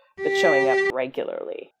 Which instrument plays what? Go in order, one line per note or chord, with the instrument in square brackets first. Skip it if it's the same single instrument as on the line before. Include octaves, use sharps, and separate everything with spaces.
[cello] G4